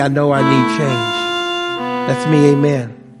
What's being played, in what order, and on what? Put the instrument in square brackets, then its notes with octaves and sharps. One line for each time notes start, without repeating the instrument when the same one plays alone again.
[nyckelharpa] A3 E4
F4 F5
B3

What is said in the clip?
I know I need change. That's me. Amen.